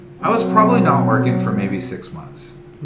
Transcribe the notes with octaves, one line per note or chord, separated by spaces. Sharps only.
B2 F#3 C4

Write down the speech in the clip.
I was probably not working for maybe six months,